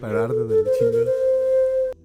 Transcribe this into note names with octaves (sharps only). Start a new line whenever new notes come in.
A#4
A4
A4
C5
A#4
A#4
C5